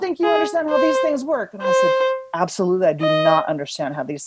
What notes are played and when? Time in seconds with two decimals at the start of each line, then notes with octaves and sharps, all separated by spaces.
0.24 G#4
0.70 C5
1.63 C5
3.01 D#5